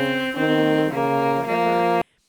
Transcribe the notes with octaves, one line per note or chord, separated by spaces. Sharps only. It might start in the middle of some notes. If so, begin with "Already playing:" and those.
Already playing: C#3 C4
D#3 C4
C#3 A#3
F3 A#3